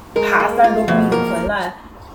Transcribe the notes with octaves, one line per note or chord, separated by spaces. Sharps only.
G#3 A#4
A#3
F4
B2 F3
A#3 A#4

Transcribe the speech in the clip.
爬三十多公里回来，